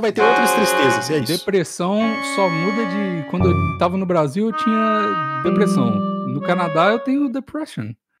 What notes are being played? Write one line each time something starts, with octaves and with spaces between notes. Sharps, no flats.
F3 F#3 C#4 F#4 G#4 C5
C#4 D5 C#6
F#2 C3 E3 D6
D#4
F3 G3 D5
C#5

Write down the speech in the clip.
vai ter outras tristezas. É isso. Depressão só muda de. Quando eu tava no Brasil, eu tinha depressão. No Canadá, eu tenho depression.